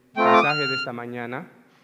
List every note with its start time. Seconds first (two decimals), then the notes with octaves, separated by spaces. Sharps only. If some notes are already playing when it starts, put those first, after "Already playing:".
0.17 A3 C4 F4 G5
0.25 A#5
0.33 D6
0.41 D#6
0.49 F6